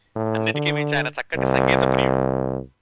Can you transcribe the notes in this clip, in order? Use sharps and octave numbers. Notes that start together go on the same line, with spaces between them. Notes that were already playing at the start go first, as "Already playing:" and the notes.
A2
D3
C2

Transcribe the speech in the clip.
అన్నిటికీ మించి ఆయన చక్కటి సంగీత ప్రియుడు.